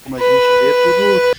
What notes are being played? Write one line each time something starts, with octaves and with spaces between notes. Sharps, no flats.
B4